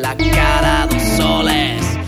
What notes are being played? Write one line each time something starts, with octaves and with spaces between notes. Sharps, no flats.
G1 D#4 E4 C#7
B1 A3
A#1 F3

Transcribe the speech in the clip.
la cara dos soles